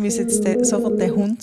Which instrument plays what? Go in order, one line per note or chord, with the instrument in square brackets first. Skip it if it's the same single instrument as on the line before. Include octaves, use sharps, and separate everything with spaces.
[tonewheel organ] A#3
G#3
B3
A#3
A#3
G#3
A#3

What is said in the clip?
müsse jetzt den, sofort den Hund